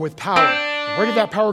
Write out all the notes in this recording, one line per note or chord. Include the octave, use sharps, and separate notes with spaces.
C4 D4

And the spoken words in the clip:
with power. And where did that power